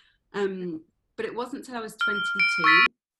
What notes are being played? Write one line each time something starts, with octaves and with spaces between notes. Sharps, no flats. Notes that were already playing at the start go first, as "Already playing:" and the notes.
F6
D7
C#6 E6 A6 B6